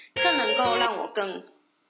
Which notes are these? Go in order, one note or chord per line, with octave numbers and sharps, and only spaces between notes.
A#4 C5 G#6
C#5 D7
F#4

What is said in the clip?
更能够让我更